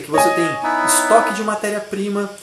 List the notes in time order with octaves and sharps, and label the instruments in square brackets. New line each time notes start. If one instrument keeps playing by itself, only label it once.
[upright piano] C#5 G#5 [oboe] D#5
[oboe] B3 [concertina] D#4 E4